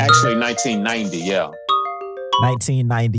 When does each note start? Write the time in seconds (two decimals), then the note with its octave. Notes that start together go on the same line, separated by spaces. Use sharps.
0.09 A#4 D#6 F6
0.25 D5
0.41 A#4
0.57 F5
0.73 A#4
0.89 D5
1.05 A#4
1.21 F5
1.37 A#4
1.53 D5
1.69 G4 C#6 D#6
1.85 F5
2.01 G4
2.17 C5
2.33 G4 B5 C#6